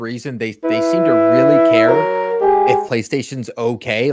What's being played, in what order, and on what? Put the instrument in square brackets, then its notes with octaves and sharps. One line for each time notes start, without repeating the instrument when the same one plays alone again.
[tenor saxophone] E4 [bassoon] B4
[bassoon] F#3 [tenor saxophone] A#4
[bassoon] G#3 [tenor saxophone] G4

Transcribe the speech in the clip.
reason they they seem to really care if PlayStation's okay.